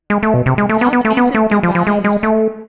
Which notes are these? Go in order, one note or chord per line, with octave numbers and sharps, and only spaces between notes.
G#3
A3
B2
C3
G#3
A3
B3
B3
A3
B3
A3
G#3
F3
F3
G#3
G#3
A3